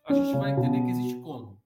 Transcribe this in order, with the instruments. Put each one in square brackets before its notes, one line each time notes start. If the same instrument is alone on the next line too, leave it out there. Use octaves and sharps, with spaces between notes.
[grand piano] C#4
C#3
B2